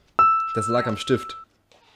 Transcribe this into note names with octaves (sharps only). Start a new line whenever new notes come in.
E6